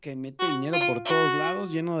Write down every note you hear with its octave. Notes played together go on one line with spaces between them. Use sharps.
F#4
F4
F#4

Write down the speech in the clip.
que mete dinero por todos lados, lleno